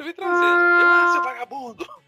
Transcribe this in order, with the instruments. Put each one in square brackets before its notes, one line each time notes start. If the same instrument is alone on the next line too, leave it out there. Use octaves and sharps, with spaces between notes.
[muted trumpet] F4